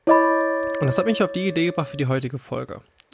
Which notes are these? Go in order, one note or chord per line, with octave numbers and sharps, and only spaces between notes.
E4 C#5 D#5 B5 D6 A6